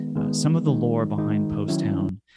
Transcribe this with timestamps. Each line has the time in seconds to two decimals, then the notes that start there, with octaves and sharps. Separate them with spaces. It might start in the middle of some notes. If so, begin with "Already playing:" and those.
Already playing: D#3 G#3 B3
0.15 D#3 G#3 B3
0.66 D#3 G#3 D#4
1.17 D#3 G#3 D#4
1.68 D#3 F#3 C#4 E4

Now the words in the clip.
uh, some of the lore behind Poasttown,